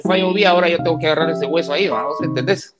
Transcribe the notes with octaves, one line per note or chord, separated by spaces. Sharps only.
F#3 G#3 E4 F#4 G4
D2 C3 D#4 F5
F3 C#4 G4 E5
A4 D#5 B5 C#6
C3 D#3 C4 D#4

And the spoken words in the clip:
fue a Llovía, ahora yo tengo que agarrar ese hueso ahí. ¿vos me entendés?